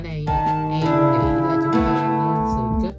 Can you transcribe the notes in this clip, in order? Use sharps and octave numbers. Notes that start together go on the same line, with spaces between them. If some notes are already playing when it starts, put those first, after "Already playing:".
D#3 A5
C#3 D4 E4
A3 B3